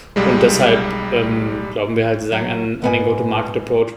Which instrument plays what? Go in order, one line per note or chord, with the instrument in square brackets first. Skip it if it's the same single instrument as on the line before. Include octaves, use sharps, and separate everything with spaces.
[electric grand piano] B1 G3 G#3
[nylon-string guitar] F#3
G#2 B3 G#5